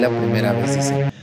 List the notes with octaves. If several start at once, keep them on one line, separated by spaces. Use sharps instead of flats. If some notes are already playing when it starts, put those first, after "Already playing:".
Already playing: A#2
C#3